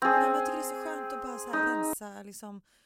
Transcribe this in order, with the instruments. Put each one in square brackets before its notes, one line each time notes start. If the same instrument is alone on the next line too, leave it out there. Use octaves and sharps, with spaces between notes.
[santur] C4 G#4
D#4